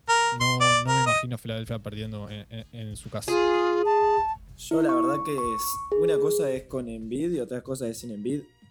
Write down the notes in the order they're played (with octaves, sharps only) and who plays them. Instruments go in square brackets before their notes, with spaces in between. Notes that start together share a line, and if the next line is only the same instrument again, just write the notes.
[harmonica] A#4
C6
D5
A#4
D#5
[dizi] F4 [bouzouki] G#4
[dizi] A5
[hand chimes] E4
C#6
C#6
G#4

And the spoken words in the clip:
no, no me imagino a Filadelfia perdiendo en, su casa. Yo la verdad que una cosa es con Envid y otra cosa es sin Envid.